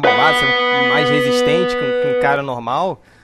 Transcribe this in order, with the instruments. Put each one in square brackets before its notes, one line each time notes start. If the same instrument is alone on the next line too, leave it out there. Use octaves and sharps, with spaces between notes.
[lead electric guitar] B4 F#5